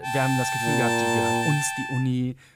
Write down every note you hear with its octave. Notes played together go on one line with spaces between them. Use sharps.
G5 A5
A#2